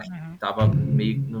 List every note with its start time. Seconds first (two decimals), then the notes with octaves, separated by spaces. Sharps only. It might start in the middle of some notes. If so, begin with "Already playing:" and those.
0.61 A2
0.67 F3
0.73 C#3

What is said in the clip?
que uhum. tava meio, no